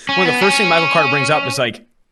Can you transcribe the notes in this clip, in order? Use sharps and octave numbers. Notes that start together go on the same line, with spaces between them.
C#4
B3
C#4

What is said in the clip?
One of the first thing Michael Carter brings up is like,